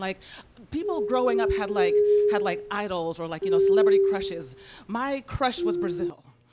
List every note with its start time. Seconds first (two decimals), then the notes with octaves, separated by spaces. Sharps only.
0.83 G#4
1.26 G4
1.69 G#4
3.42 G4
5.58 F4